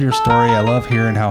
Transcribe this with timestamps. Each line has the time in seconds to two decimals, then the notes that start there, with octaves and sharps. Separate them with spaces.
0.11 A4
0.30 A#4
0.48 A#4
0.67 G#4
0.91 G4